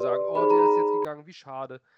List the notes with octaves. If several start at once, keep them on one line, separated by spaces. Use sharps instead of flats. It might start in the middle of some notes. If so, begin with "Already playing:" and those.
Already playing: G4 B4 D5 C6
D#4 G#4 C5 B5
A#5
B5
A#5